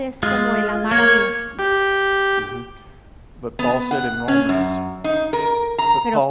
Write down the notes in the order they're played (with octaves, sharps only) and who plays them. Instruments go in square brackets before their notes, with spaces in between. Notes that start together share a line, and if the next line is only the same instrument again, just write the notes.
[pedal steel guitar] G#3 F4
[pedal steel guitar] A#3 [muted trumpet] C#5
[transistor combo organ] G4
[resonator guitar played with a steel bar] B3
F#5
C#4
F#2
D#4
A#4
A#5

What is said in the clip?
es como el amar a Dios. Mm-hmm. But Paul said in Romans, Pero Paul,